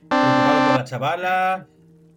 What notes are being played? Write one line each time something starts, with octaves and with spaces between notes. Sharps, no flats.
C4 D4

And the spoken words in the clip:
preocupado por la chavala.